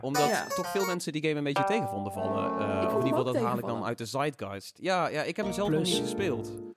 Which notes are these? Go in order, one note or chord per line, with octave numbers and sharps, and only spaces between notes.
B4 D5 D#5 F#5
A5
C#5
F3
A#4 C#6
G3
F#2 A3
B1 A#3 D#5 C#6 D6
B2 F#3 G#3 A#3 D4 F4 A4 G5
B1 G#2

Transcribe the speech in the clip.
Omdat Ja. toch veel mensen die game een beetje tegen vonden vallen. eh, of in ieder geval dat haal ik dan uit de zeitgeist. Ja, ja ik heb hem zelf nog niet gespeeld.